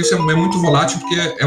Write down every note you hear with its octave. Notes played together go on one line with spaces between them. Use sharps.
A#4
B5
E4
A#5
E5
C#4
B5
D#5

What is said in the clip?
isso é, é muito volátil porque é